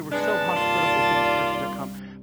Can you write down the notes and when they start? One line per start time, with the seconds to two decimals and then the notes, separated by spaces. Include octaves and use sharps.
0.12 G#3 B3 D4 A5
0.54 D#2 F4 D5